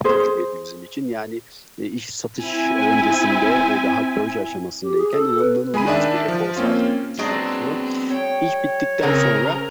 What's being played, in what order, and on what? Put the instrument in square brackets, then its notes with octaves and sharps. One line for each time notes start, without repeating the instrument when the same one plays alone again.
[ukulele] G#4 C5
[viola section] C4 E4 G#5
[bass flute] G4
G#4
A4
B4
[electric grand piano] G#3 G#4 G#5 B5 D#7
D#3 D4 D5 E5
F3
A#3 C4 C#4 F4
[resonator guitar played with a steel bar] F#3 G#3 D4 [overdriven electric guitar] B3 C4
[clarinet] C#5 [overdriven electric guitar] G5
[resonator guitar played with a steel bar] C#3 C4 G#4 [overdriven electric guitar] C#4 [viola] A#4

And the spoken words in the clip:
bir tecrübeydi bizim için. Yani e, iş satış öncesinde e, daha proje aşamasındayken inanılmaz bir efor sarf etmeniz gerekiyor. İş bittikten sonra